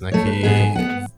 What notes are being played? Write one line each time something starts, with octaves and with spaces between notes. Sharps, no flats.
A3 C#5
B4
G#2 B3 G#4
G#5
B3 F#5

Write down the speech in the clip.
né? Que